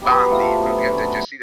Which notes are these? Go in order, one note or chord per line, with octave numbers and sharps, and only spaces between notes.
F#3 B3 D#4 G4
A3 C4 F4 A4
F#3 B3 D4
F#3 A3 C#4